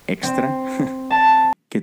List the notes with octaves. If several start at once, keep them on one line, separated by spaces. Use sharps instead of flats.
C4
A5